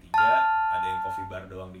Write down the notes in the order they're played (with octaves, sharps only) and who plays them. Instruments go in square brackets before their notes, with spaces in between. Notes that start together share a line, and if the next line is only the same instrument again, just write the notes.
[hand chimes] A5 F6